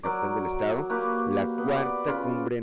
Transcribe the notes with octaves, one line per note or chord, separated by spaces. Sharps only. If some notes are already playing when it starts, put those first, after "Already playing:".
F#3 A#4 D5
A#3 F#4 G4 B4
B3
B4 D5
C#3 F4 B4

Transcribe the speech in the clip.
capital del estado la cuarta cumbre